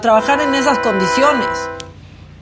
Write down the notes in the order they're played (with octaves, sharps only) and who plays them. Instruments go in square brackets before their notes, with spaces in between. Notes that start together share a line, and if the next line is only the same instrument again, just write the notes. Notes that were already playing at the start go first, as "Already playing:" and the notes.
[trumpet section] C4 E4 B4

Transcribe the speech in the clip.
trabajar en esas condiciones.